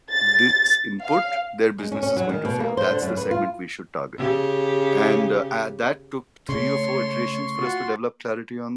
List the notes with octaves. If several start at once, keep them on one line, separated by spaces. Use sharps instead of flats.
A6
F5
G#3
C#4
C#4
F#3
D#3
B2
A#3
C5
D3
F#2
B4
F4
C#3 G4
C#3 A3 C#5 C6 C#6
F4 F#4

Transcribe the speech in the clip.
this input, their business is going to fail. That's the segment we should target. And uh, uh, that took three or four iterations for us to develop clarity on